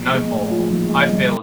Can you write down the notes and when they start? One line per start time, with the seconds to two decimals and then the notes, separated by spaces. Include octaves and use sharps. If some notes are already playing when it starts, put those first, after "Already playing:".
Already playing: A#1
0.12 G#3
0.31 A2
0.50 F3
0.70 A#1
0.89 G#3
1.08 G1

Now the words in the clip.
no more i feel